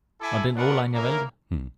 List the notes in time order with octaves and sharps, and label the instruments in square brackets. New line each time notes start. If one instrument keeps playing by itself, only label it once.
[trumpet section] E4 A4 E5 G#5 B5 D6
B3 D4 F#4 A#4 B4 F#5
A#3 C#4 E4 A#4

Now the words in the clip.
Og den O-line, jeg valgte, mm.